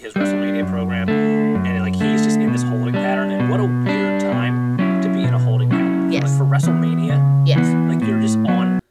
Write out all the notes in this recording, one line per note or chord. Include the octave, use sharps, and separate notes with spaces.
G3 D4
F#2
D3 A3
F#2
D3 A3
B2
G3 D4
B2
G3 D4
B2
F#3 C#4 E4
B2
F#3 C#4 E4
C#3
E3 B3
C#3
E3 B3
A2
F#3 B3